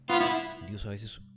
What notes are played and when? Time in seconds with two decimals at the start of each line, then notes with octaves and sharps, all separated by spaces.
0.09 B3 F4
0.20 E4